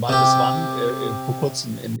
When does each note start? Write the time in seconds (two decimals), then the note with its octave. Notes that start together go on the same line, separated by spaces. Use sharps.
0.09 C3 G4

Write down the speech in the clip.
wann bis wann? Äh, äh vor kurzem in